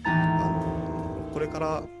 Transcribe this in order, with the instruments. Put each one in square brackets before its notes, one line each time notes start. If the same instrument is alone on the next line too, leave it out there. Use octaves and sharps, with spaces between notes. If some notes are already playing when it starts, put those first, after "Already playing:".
[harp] A1 D#2 D#4 A#5 A6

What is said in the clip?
うん、あのー、これから